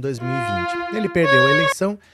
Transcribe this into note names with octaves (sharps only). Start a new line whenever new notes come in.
F4
C#5